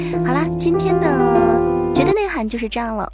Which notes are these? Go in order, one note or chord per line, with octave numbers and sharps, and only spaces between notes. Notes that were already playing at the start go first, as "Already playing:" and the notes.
Already playing: E3 D4 F4
E3 F4
F2
E3 G4
F4
B3 G4
G4
F2 F4
B3
D3 F4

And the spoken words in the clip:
好啦，今天的。绝对内涵就是这样了。